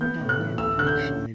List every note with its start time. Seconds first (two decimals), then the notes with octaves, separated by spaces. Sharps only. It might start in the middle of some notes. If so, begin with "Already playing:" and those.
0.01 B3 G6
0.20 A2
0.29 F#6
0.39 E3
0.58 D2 E6
0.78 D3 F#6
0.87 G6
0.97 C#4